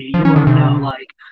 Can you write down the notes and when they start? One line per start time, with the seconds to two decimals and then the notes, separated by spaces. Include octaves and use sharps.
0.14 F3
0.25 C#4
0.36 D3
0.47 C3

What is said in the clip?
You want to know like